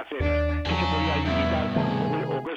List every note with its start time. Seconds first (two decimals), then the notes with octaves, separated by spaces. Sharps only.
0.20 D#2 D4
0.66 E2 C#3 F3 F#3 G#5
1.25 G2 B2 E4
1.76 C3 D#3 A3 G#4